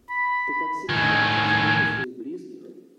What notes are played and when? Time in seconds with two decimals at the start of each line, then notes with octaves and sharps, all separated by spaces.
0.10 B5
0.89 A2 D#3 G#5